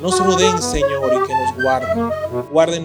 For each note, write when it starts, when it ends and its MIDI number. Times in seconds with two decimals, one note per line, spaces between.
0.10 0.38 66
0.41 0.58 69
0.61 0.73 59
0.81 0.98 73
1.02 1.14 75
1.15 1.24 67
1.30 1.50 81
1.59 1.73 91
1.80 1.92 76
1.95 2.09 58
2.10 2.25 75
2.29 2.40 47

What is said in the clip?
nos rodeen, Señor, y que nos guarden. Guarden